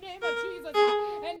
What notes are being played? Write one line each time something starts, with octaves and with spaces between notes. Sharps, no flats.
A#4
G#4